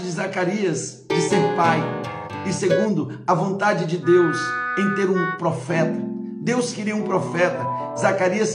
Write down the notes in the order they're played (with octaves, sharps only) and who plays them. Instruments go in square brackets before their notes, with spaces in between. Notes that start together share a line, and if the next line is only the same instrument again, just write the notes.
[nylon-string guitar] D#4 F4 G4 A4
F#3 C4 D4 G#4
B2 D#3 F#3 G#3 A#3 D4
E2 G#2 D#3
G2 D3
B4 C#5
[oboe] B3
F#4
[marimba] G3 A3 C4 F4
[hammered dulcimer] B2
G#4
C6
G5
E4
A5
D3
A#4